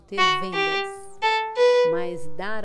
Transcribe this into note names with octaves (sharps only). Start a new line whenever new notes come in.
F#4
G4
A4
B4